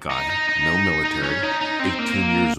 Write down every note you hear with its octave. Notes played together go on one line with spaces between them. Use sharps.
D#4
D#4
D#4
D#4
C#4
D#4
D#4
C4
A#3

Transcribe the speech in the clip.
guy, no military, 18 years